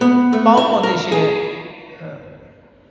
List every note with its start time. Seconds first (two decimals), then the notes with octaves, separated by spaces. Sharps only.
0.01 B3
0.33 A3
0.57 E5
0.83 A#4
1.12 G#4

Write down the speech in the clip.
包括那些呃，